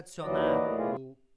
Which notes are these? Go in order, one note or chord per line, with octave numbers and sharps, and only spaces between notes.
D#2 E3 F#3 D5 D#5
A2
B2 F4 G#4